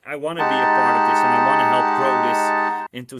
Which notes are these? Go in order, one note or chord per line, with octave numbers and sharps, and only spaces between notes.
G#3 D#4 G4 F#5 A5